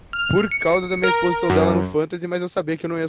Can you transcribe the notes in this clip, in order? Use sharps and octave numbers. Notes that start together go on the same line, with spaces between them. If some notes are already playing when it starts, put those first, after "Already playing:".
F6
C#7
A#4
F#2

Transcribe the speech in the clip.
por causa da minha exposição dela no Fantasy, mas eu sabia que eu não ia